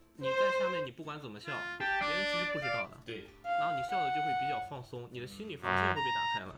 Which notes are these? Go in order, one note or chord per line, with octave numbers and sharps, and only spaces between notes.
C5
F4
G4 A5
D4 D5
F5
F5
F#5
F#2
A#5